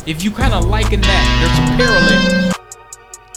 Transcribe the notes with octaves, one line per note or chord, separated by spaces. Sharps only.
A1 A2
B2
D#3 B3
C5
F#3 G#3